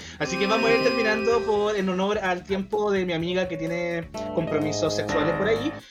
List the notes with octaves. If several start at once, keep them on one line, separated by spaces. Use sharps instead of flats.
C4 G4 D#7
C#5
G2 A3
G#2 D#5
G#1 D4 A#6